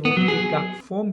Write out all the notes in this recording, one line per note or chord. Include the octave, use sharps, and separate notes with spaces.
B3
F#3
G#4